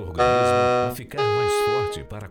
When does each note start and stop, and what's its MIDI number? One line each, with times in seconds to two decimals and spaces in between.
0.19 0.90 47
1.18 2.02 68